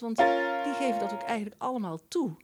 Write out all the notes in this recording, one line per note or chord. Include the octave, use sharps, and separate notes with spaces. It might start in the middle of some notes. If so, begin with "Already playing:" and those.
C#4 F4 A#4 A6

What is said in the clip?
Want die geven dat ook eigenlijk allemaal toe.